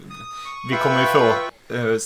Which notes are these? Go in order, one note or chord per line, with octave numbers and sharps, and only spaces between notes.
D#6
C#6
F4 B4 E5 G5 B5 C#6